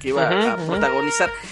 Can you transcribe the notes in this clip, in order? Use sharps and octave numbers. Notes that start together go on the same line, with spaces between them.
A#4
A#4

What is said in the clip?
que iba a protagonizar.